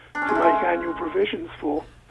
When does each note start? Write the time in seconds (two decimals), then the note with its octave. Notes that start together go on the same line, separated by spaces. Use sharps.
0.15 D4
0.22 C#4
0.28 G#3
0.35 A3
0.42 G#3